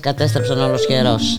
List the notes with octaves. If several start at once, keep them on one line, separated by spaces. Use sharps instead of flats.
A2
B4
D5
A4
A3
D4
A#3